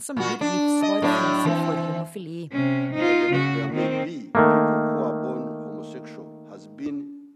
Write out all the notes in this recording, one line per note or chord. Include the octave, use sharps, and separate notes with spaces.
A#2 F#4
D4
D#5
A2 F#3 D4
E3 C4
C3 C#4
D#4 F4
C#3 F#4
D#3 C4
D#3 A3 A#3